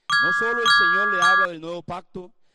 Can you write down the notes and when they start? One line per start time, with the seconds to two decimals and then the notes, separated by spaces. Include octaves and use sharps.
0.10 D6 F6 G#6
0.66 D6 F6 G#6
1.22 D6 F6 G#6